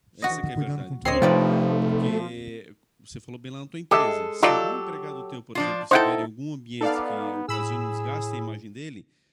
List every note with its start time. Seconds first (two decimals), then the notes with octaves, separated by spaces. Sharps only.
0.22 F#4 D#5
1.05 D2 C4 C#5 D#5 C7
1.22 C3 F3 A3 D#4 F4 G4 B4 D5
3.91 G#3 G4 A4 D#5 E5
4.43 F#3 D#4 F4 G4 A4 D5
5.55 F3 D4 F4
5.91 D#4 E4 A4 C5 F#5 G5
6.81 B3 D#4 A4 D5 F5
7.49 A2 G#4 B5 E6